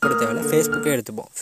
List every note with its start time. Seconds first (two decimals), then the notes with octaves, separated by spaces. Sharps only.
0.02 A#3 D#6 F6
0.42 D3
0.72 F6